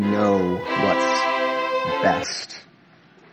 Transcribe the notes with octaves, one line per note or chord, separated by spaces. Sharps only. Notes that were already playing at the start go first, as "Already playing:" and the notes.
Already playing: C4 F4 G#4 B4
C4 E4 G4 C5
C#4 F4 A4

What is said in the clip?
know what's best.